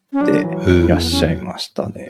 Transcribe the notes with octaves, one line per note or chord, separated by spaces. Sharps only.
C#4
F#3 D4
E3
F#3
E4
D4
B3
F#3 C#4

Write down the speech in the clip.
ていらっしゃいましたね。